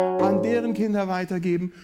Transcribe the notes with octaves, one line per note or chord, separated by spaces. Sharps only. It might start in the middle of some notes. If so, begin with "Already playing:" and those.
Already playing: F#3 C#4
G#2